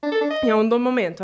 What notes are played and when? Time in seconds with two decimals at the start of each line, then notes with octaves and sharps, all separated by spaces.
0.03 D4
0.12 A4
0.21 D4
0.30 D#5